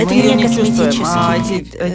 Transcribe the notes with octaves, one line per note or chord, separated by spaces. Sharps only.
D2 C3 A#3 G4 C5 F5
C#2 A#2 A3 E4